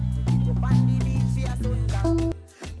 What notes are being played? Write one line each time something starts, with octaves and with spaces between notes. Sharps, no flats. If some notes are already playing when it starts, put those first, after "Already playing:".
Already playing: B1
B1
B1
B1
A2
E4